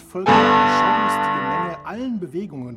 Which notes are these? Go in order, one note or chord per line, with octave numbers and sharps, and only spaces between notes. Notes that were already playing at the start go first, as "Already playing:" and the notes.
G2 D3 B3 A4 G#5